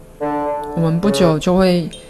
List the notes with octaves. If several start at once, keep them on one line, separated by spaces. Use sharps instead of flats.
D3
C#3